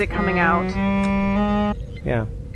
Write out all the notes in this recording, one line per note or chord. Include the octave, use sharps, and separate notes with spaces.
F3
F#3
G3
G#3